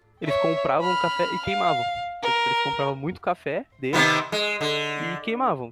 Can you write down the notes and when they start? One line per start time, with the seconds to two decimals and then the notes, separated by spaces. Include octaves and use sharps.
0.24 C#5 E5
0.81 B5 F6
1.46 F5
2.23 A#4
3.93 C3 D#3 B3
4.32 G#3
4.61 D3